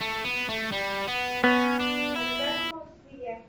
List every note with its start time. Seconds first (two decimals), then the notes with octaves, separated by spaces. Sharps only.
0.01 A3
0.25 B3
0.49 A3
0.72 G3
1.08 B3
1.44 B3 C#4
1.80 D4
2.16 E4